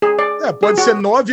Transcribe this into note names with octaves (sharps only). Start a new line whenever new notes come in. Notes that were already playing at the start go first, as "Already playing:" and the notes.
G#4
D5
G#4
F#4